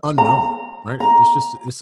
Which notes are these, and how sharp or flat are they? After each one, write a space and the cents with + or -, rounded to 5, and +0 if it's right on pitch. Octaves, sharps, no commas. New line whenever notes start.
A#5 -25
A#5 +10